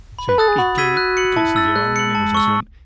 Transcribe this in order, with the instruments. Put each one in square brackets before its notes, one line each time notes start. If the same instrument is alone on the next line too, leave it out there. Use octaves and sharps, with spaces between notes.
[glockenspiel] B5
[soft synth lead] B4
[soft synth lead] A4 [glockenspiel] D#6 F#6 A6
[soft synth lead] G#4
[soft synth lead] F#4 [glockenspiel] B5
[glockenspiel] E6 G#6 B6 D#7
F#6
C#7 F#7
[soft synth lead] E4 [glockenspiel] A5
[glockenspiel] E6 A6
[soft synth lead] G#3 [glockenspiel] F#6
[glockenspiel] C#7 F#7
A5
C#6 E6